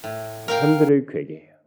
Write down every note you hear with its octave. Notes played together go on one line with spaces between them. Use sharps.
A2
A#4 F5 G5